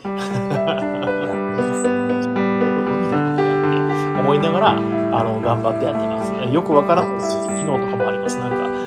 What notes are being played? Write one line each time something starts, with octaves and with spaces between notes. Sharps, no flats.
G3
G3
E5
D4
B4
G3
B3
B3
B3
G3
B3
G3
D3
G4
D3
G4
G3
G3
A2
E4
A2
A2
E4
A3
G3
G3
G3
G3
E4
G3
G4
B4
B3
G4